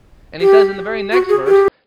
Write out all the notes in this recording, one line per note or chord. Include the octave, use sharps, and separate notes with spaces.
G4
F#4
G#4
G4